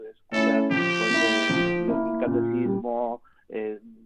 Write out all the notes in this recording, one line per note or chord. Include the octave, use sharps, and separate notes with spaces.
A3 C#4 E4 A4
F3 G4
A#3 E4
F3
A#3 E4
A#2
G3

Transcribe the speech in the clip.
De escuchar, pues, el, el catecismo, eh,